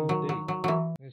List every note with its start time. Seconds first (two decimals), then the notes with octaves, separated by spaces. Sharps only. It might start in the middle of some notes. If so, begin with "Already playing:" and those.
Already playing: D#3
0.09 F#3
0.29 F#3
0.48 F#3
0.64 E3 F#3